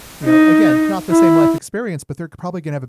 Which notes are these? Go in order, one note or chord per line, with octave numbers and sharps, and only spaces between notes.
D#4
E4